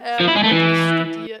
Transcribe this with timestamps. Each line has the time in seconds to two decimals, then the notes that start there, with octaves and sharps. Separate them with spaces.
0.20 F3
0.28 E4
0.36 G#3
0.44 A3
0.52 E3